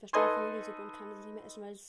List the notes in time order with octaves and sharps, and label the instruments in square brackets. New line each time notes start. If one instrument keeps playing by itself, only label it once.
[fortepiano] D#4 A4 B4 D#5 G#5 C6